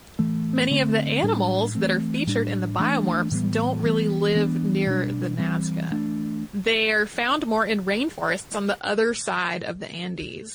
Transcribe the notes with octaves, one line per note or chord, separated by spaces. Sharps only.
A2 E3 A3
D3 A3 C4
A2 E3 G3 D4
E3 A3 C4
A2 G3 D4
E3 A3 D4
A2 E3 G3 B3
E3 G3 B3
E3 B3 D4
B2 G3 D4
E3 G3 C4
E3 A3 D4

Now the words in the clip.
Many of the animals that are featured in the biomorphs don't really live near the Nazca. They are found more in rainforests on the other side of the Andes.